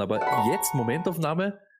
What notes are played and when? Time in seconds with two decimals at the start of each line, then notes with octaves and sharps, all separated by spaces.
0.16 A5
0.21 F#5
0.27 B5
0.32 C#6
0.38 A#5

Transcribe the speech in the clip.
Aber jetzt, Momentaufnahme,